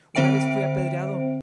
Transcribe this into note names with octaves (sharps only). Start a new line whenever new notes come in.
D3 C4 C5 E5 G5 D7